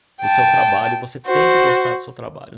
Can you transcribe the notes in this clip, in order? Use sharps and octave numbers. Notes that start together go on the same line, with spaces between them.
G5 A5
F#4 C5